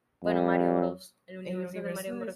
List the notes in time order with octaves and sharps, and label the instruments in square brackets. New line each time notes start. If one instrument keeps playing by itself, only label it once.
[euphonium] F2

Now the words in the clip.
Bueno, Mario Bros. El el universo, de universo Mario Bros.